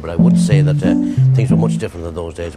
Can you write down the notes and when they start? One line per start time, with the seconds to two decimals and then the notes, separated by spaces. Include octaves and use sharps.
0.19 F3 A3
0.52 D3
0.84 F#3 B3 D4
1.17 C3
1.50 E3 A3